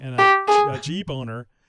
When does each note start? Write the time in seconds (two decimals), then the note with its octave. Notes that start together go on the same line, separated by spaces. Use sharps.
0.19 G4
0.48 G#4